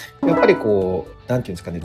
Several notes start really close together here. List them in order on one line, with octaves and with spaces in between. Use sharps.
C#4 D#4 E5 B4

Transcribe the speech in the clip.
やっぱりこう、なんていうんですかね。